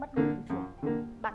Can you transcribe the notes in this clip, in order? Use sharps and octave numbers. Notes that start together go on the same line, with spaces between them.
D3 A#3
F#2
D3 A#3